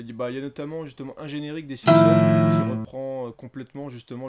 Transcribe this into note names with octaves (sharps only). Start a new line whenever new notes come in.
A2 D#3 F3 E4